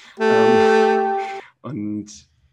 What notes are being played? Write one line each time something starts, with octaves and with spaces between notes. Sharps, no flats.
A3 G4